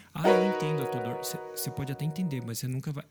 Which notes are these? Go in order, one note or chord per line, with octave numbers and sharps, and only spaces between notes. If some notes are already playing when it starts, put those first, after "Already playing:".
D#4 F#4 A#4 B4 C#5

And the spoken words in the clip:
Ah, eu entendo a tua dor. Você pode até entender, mas você nunca vai.